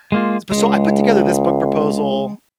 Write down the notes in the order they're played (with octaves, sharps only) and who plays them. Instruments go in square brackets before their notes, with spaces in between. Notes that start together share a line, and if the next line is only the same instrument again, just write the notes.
[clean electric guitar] G#3 A#3 F4
[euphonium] C#2 [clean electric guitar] G#3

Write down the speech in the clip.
so I put together this book proposal